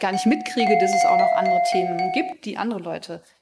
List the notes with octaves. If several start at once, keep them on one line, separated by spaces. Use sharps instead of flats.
F#5
F#5
F5
F5
F#5
F5
E5
F5
F#5
F#5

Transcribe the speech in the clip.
gar nicht mitkriege, dass es auch noch andere Themen gibt, die andere Leute